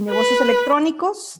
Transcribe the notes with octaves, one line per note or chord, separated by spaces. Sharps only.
B4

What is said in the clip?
negocios electrónicos